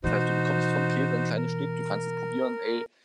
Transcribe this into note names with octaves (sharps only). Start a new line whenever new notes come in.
B2 E3 D#4 F#4 C5
A#4